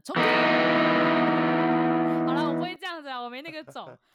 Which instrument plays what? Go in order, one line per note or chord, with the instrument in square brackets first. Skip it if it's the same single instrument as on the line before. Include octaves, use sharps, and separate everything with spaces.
[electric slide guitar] E3 B3 D#4